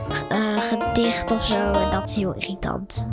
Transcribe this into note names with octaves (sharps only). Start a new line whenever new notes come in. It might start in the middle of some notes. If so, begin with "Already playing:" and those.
Already playing: C#5
G#4
C#4
A#3
F4
F3
C#4
A#3
D#4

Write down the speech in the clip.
uh, gedicht of zo. En dat is heel irritant.